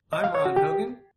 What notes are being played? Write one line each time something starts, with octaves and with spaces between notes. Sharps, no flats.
D#5
F5
C#5
F#4
G4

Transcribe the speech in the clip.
I'm Ron Hogan.